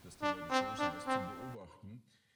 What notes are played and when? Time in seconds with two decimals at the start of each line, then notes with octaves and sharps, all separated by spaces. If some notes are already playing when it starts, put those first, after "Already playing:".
0.22 D4
0.50 C4
0.79 D4
1.08 C4